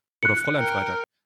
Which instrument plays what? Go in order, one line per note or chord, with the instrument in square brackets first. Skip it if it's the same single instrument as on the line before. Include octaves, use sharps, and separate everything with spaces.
[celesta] F#6 C#7
[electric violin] A#4 G5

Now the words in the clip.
oder Fräulein Freitag